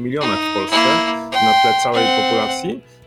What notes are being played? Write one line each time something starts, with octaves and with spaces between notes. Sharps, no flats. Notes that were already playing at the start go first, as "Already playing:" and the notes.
D#4
A#3 E4
G5 C6
C4 F#5